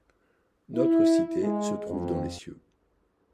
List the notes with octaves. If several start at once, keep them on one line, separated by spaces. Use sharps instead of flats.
E4
G#3
F2